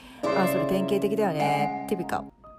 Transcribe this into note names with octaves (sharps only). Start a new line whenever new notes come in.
C#3 A#3 E4 D5 E5 C6
G#3 F#5 G#5